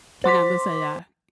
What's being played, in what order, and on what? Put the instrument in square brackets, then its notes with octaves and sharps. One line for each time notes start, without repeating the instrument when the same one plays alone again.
[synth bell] C5 C6 D6 B6